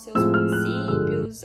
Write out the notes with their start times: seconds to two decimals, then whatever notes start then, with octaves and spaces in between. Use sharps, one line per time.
0.15 A2 F3 G#3 C4 E6
0.34 F6
0.52 F#6
0.88 G2 D3 F3 G#3 E6